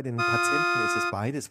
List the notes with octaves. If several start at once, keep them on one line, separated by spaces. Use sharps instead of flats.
F4 D#6